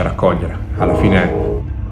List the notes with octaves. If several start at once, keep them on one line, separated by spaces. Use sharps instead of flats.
A2 C3 D#3 E3 G#3 B3
A#1 D#2 G#2